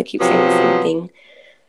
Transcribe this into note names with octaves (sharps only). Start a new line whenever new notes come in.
C3 F3 F#3 B3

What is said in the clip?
to keep saying the same thing.